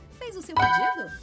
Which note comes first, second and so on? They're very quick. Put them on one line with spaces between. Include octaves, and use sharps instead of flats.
B5 F#5 G6